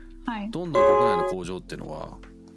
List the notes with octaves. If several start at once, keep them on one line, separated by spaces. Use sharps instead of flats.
F#4 G#4 C#5